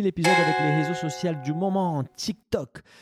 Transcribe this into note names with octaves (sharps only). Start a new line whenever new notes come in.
F#4 C5 G#5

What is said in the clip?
l'épisode avec les réseaux sociaux du moment, TikTok.